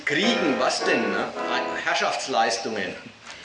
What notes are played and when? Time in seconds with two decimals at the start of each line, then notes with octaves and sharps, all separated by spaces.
0.22 B2 G#3 C4 F4
0.78 A2 F3 A#3 D4 F#4
1.34 C#3 F3 G#3 B3 E4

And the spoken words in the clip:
kriegen was denn? Ne? Herrschaftsleistungen